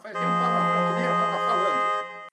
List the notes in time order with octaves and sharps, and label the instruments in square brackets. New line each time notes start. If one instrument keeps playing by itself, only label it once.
[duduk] F3 [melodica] G#4 C5 D#5